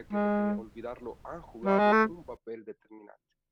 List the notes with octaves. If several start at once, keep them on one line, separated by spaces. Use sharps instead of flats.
G#3
G3
G#3
A3